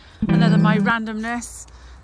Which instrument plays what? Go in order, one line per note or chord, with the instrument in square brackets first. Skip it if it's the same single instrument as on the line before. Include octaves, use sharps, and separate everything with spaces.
[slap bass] A3
[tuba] E3 [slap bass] G3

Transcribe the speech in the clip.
Another my randomness.